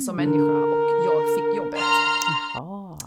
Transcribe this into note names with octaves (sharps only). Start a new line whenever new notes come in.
D3 A#4
A#5 C6 F6